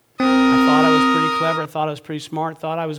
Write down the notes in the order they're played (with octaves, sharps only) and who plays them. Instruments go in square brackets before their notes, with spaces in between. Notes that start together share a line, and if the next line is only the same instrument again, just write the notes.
[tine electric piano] C4 [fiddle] A#4 D#6